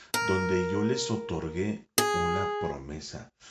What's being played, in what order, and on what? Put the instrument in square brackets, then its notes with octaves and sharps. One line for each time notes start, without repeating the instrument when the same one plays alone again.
[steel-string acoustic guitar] A#4
G#4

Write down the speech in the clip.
donde yo les otorgué una promesa.